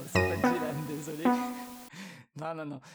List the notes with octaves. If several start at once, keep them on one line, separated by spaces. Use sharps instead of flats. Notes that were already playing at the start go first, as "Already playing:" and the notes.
F#2 A#6 D#7
B3 F#5
B3